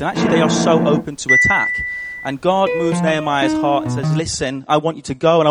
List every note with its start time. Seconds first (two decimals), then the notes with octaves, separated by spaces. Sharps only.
0.15 B2 D3 E3 F3 A3 A#3
1.29 B6
2.67 B4
2.92 F3
3.07 D#5
3.42 D#4
3.85 B2
4.03 D#3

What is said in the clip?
And actually, they are so open to attack. And God moves Nehemiah's heart and says, listen, I want you to go and I